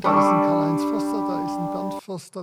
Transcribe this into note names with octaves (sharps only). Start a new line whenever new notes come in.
G3 D4 D5 B5 C#6 E6